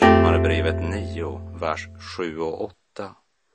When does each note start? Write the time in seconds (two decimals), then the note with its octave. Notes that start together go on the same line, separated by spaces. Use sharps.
0.02 F2 A3 C4 G4 A#6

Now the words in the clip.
Romarbrevet 9, vers 7 och 8.